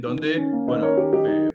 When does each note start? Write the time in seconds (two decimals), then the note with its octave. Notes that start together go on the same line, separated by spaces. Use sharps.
0.07 D#3
0.22 D#3
0.37 C#4
0.52 A#3
0.67 D#3 B4 D#5
0.82 C#4 A#4 C#5
0.97 D#3 G4 A#4
1.13 D#3 D#4 G4
1.28 D#3 D#4